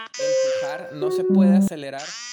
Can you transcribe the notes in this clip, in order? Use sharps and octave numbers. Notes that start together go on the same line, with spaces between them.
C5
F#4
G3